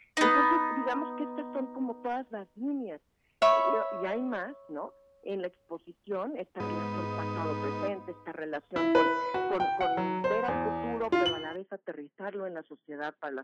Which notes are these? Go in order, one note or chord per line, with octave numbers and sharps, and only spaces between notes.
B3 D#4
C#5 E5 B5 C#6
G#2 B3 D#4
E4
B4
F#4
G5
F#5
F#3
C5
E2
F4
F#7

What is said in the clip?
Entonces, digamos que estas son como todas las líneas, y hay más, ¿no? En la exposición, esta relación pasado-presente, esta relación con, con, con ver al futuro, pero a la vez aterrizarlo en la sociedad para la